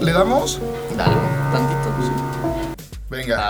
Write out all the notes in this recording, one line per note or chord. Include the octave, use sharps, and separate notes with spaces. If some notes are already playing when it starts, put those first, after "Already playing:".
Already playing: C#3
F#4
A#3
C#2
A#3
B2
E4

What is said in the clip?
¿Le damos? Dale, tantito, sí. Venga.